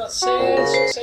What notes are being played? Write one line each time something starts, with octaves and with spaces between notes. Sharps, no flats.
F#4
A#2
C#3 A#4
C5